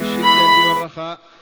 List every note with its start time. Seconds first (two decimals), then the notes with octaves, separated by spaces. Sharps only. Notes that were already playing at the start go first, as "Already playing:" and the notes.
Already playing: E3 G#3 B3
0.25 B5